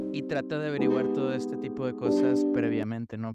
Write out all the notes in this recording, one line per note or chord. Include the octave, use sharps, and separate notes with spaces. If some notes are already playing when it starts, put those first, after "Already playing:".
Already playing: G3 C4 D#4
G#3 B3 D#4 G4
G3 B3 D4 G4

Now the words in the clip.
y trata de averiguar todo este tipo de cosas previamente, ¿no?